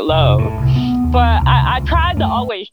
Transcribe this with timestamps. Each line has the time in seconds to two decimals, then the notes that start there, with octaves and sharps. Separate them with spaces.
0.09 F1
0.39 A2
0.58 C2
0.76 B3
1.04 D#2
1.40 C2
1.62 D2
1.76 C#2
1.92 F#2
2.17 A3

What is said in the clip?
love. But I, I tried to always